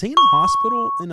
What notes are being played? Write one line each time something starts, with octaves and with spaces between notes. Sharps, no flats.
C#6